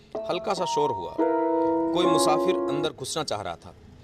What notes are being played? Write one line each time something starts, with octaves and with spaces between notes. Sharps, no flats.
A3 E6
A#5
E4 A#4 B4 F5
C#4 F4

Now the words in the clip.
हल्का सा शोर हुआ। कोई मुसाफिर अंदर घुसना चाह रहा था।